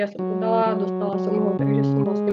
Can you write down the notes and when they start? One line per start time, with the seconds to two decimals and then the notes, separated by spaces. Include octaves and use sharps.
0.19 F#3
0.66 F#3
1.13 F#3
1.59 C#3
2.06 G#3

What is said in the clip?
ja som podala, dostala som ho, takže som vlastne